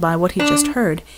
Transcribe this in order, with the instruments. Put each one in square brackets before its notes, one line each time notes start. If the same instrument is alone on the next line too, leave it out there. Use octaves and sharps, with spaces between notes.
[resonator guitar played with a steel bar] D4